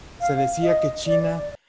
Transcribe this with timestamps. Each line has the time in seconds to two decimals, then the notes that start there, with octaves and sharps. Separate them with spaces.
0.20 F5
0.63 D#5
1.06 D5